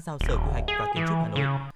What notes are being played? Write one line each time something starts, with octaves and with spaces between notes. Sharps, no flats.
D#1
G#4
E3
C#3